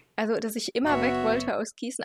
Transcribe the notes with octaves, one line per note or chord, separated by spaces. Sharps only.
F#1 B3 F#4 C#5 E5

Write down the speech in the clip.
Also, dass ich immer weg wollte aus Gießen.